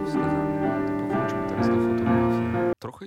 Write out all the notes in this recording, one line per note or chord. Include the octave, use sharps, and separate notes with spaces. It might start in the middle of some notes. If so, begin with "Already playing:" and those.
Already playing: D#3 G3 D4 G4
D#3 G3 D4 G4
A2 G3 D4 G4
A2 G3 D4 G4
A#2 F3 A#3 F4
A#2 F3 A#3 F4
F3 A#3 F4